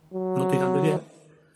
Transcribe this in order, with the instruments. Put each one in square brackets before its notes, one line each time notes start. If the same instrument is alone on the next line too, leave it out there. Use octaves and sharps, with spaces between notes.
[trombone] F#3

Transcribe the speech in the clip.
no estoy dando ideas.